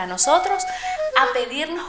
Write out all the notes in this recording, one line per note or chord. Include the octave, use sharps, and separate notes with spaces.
F#5
F#5
D#5
C5
B4